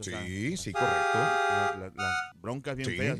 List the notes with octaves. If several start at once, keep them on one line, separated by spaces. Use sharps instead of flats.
G4 G#4 F5 D#6
F#5 D#6 F6